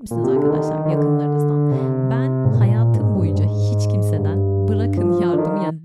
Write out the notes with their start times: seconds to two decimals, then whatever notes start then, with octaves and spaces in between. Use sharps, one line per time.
0.11 A#2
0.24 C3
0.36 D3
0.50 D#3
0.85 D#3
0.91 D3
1.71 C3
2.45 G#2
2.53 A#2
2.94 G#2
3.15 G2
3.35 G#2
4.16 G2
4.97 F3
5.33 D3
5.38 D#3